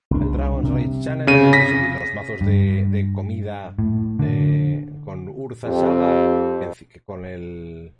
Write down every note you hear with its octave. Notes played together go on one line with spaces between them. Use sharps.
C2 D4
C3
C#3 D#7
A#6 B6
G2
A2
D3
F2 C4 G4